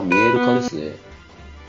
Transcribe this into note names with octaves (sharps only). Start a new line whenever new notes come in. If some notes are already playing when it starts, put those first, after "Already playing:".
B4
B3